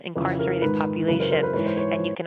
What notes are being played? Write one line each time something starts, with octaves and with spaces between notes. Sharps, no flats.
F2 C#3 E3 B4
A#4
G#2 D#3 B4
F#2 C#3 E3 B4
A#4 C5
A#4 C5
B4
G#2 E3 B4 C#5
C5
B4 C#5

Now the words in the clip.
incarcerated population, and you can